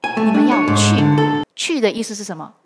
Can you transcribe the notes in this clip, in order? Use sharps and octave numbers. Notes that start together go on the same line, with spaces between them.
G#5
A3
D4
C#5
G#2
D3
A4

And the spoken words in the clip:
你们要去，去的意思是什么？